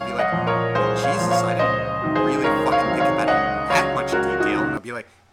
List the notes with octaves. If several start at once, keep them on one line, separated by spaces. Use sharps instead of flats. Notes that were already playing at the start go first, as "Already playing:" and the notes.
Already playing: C2 C#5 F5
D#5 F#5
A#2 F3
A#4 C#5
C2 G#4 C5
C#5 F5
A#2 F3
C#5 F5
C#2 C5 D#5
C3 D#3 F#3
G#4 C5
C#2 A#4 C#5
C#5 F5
C3 D#3 F#3
C#5 F5
C#2 D#5 F#5
C#3 F#3 C#5 F5
C#2 F#4 A#4
D#4 F#4
C#3 F#3